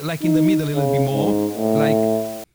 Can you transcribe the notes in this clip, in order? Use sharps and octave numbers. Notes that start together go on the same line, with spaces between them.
D#4
C#3
G#2
A2